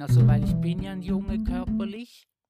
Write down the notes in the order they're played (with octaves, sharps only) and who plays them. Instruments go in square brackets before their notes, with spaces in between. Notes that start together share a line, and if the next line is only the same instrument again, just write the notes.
[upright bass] B2
A3
G3
D3
E3
D3
G3
A3
B3
A3